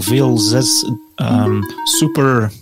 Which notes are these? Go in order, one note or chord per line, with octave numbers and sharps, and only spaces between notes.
D#4
B3
F#4
E4
D#4
E4